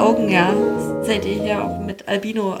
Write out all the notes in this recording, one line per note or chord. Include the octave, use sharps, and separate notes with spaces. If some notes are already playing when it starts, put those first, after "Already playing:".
Already playing: D#2 C#5
D#5
D#3
B4
D#2 G#4
A#4
D#3 B4
C#5
F2 B4
B4
A#4
D#3
D#5
F2 F5